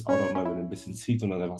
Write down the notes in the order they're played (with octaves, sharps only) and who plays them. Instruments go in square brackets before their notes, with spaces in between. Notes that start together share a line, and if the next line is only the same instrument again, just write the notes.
[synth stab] C#4 [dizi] C#5
[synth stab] C#4
E4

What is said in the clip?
es auch nochmal, wenn er ein bisschen zieht und dann einfach